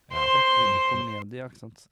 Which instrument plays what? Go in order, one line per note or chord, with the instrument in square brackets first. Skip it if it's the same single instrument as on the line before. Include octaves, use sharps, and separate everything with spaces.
[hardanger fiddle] C5 C6